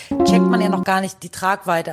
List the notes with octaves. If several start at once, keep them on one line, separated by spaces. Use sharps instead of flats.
C#4
F4
F#3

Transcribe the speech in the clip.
checkt man ja noch gar nicht die Tragweite.